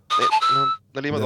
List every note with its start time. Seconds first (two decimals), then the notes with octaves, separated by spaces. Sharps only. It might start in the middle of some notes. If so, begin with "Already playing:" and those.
0.11 D#6
0.21 D#6
0.31 A5
0.41 E6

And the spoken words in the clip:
Не, но, нали, има да.